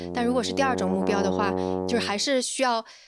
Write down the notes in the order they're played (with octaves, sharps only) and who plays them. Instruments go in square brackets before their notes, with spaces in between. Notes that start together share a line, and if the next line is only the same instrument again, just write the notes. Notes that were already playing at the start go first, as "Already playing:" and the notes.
Already playing: [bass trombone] F2
F#2
F#2